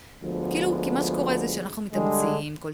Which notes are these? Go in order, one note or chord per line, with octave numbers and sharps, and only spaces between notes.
D2 F3 G#3 B3
D3 G3 G#3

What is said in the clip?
כאילו, כי מה שקורה זה שאנחנו מתאמצים כל